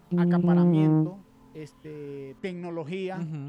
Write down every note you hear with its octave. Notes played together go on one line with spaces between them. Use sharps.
F3
F3
D#3